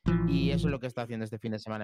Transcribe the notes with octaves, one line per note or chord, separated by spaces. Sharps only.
A1 E3 F3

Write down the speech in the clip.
y eso es lo que está haciendo este fin de semana.